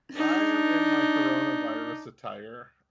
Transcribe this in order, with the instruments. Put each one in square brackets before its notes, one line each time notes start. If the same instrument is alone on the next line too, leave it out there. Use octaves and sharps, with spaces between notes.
[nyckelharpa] D4 D#4